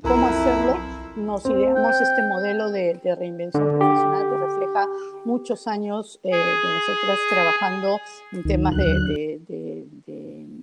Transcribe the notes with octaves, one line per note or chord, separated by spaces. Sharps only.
B1 F2 E4 A#4 A#5
C4
G5
D3
G4
G#4
C#2 D#3
D#2 D3 F#3 F#6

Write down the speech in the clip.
¿Cómo hacerlo? Nos ideamos este modelo de, reinvención profesional que refleja muchos años eh, de nosotras trabajando en temas de, de